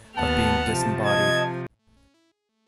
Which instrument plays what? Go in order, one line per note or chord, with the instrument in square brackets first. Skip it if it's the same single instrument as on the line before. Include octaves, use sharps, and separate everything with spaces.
[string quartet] D#2 B3 F6 [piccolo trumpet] F#5 [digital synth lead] A5
[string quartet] C3 F3
[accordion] D#5 [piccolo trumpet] G#6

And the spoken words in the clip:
of being disembodied.